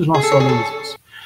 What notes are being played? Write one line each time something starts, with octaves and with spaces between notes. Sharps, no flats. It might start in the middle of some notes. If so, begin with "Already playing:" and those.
G#4
A4
C#5
G#4
A4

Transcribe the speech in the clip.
os nossos alunos isso.